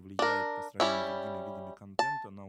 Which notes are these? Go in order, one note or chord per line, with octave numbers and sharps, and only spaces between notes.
D4 A#4
G3 C#4 E4
A5